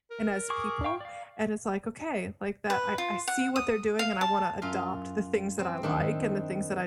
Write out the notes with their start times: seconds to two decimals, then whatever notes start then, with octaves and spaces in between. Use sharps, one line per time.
0.11 A#4
0.50 G#4 C#6 D6
0.84 F5 G5 C#6
1.00 D5 F5
2.70 B4
2.98 F4
3.28 F#5
3.56 D#6
3.99 F5
4.21 A5
4.62 F#2 F4 F5
5.59 C4
5.83 D#3 D4 E4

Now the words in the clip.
and as people and it's like okay like that i, I see what they're doing and i want to adopt the things that i like and the things that i